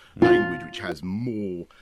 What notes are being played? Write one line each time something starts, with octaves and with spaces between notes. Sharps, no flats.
F4